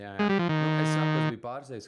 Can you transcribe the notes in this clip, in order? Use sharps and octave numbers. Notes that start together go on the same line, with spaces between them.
G#3
G3
F3
D#3